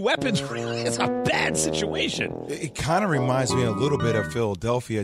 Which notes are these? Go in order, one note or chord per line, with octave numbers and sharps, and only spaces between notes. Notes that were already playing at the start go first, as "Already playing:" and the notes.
C#3
A#2
B3
D#2
E1
F#5
G#3 B3 D4 E4 F#4
C#4
F2 G3 D4 B5 C#6 D#6
D#2 D5 F#6 A#6